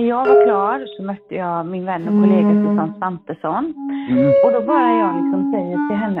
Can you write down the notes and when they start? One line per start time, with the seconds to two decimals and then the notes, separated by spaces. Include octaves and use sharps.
0.25 G#4 E5 F5
2.03 G#3
3.73 C#4
4.15 C#5
4.66 E4
5.09 C#4
5.71 D4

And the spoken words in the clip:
jag var klar så mötte jag min vän och kollega Susanne Svantesson. Mm. Och då bara jag liksom säger till henne,